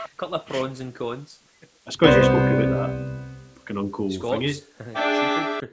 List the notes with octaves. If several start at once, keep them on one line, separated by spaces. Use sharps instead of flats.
C2 C3 B3 C5 D5
D4 G#4 E5 G5 D6